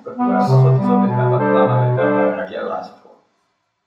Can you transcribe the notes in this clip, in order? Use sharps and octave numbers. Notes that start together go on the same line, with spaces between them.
G3 B3
C3
G3
B3
B2
G3 D4 A4 C5
B2
G3 D4 A4 C5